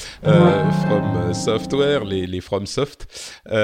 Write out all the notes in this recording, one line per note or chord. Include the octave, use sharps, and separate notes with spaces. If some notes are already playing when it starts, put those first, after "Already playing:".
D#3 F3
A3 C#4 A4 C5
F#3
C4 D#4 A4 C5
A2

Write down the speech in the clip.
From Software, les, les From Soft.